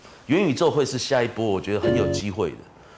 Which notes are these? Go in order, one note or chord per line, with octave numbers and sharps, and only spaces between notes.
F#1 F4 D5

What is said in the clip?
元宇宙会是下一波，我觉得很有机会的，